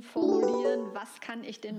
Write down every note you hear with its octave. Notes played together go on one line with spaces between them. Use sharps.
E4
D4 F#4
G4
F#4 A4
G4 B4
G4 B4
A4 C#5